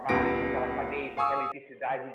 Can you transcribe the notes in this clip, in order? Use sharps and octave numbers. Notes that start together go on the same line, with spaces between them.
D#1 C#2 B3 A#6 D7
F5 G#5 C#6 D#6 E6